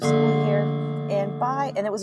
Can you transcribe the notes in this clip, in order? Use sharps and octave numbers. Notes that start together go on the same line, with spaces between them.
A#1 D3 A3 C6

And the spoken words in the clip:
school year. And by and it was